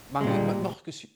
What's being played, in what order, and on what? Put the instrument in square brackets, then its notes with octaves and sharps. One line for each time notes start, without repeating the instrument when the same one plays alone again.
[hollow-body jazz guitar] G#3
A#2
G3